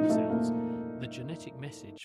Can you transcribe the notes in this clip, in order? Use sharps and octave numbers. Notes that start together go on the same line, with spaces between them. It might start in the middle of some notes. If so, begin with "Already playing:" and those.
Already playing: A2 F3 D#4 D#5
A3 A4
A#3 A#4